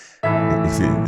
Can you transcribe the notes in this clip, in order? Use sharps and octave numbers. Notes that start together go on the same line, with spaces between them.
A2 E3 E5
A2 E3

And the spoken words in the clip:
ik vind,